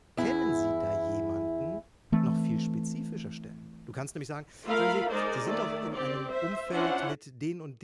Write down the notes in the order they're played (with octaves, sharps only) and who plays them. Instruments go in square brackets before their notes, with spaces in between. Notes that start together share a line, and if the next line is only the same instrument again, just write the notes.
[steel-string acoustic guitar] E2 E4
[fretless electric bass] E3 A3 C4
[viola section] A3 F4 A#4 F5 B5
G#3 D#4 A#4 C5 D5
D#3 A3 D5
C4 G4 D5
C5 E5
C#4 D4 E4 F4 C5 F#5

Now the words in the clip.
kennen Sie da jemanden, noch viel spezifischer stellen. Du kannst nämlich sagen, sagen Sie, Sie sind doch in einem Umfeld mit den und